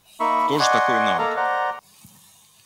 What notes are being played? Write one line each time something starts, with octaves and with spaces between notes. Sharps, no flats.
A#3 D#4 E5 B5 C#6
D5 D#5 F#5 G#5 C6 C#6
A#3 A4 F5 A#5
C5 D5 F#5 A#5